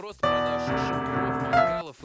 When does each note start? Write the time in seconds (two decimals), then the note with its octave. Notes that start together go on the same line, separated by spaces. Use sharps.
0.23 E2 B2 D5
0.67 E1 D2 C3
1.13 E1 D2 C3
1.53 F5
1.57 F3 E5